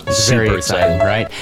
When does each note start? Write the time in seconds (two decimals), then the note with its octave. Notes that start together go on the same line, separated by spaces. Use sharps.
0.07 C#5
0.82 E5
1.00 E5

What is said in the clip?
It's very Super exciting, exciting. right?